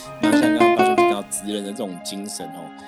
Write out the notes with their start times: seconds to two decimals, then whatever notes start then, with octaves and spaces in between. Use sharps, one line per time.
0.23 D#4
0.32 D4
0.43 D#4
0.60 F4
0.79 F#4
0.98 F4